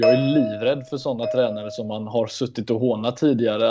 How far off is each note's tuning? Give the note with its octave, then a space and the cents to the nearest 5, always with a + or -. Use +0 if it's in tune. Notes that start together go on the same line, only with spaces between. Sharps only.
D#5 +45
D#5 +10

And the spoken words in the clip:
Jag är livrädd för sådana tränare som man har suttit och hånat tidigare.